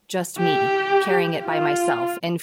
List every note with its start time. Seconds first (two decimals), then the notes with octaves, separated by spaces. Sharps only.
0.38 G4
1.45 F4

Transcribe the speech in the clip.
just me carrying it by myself and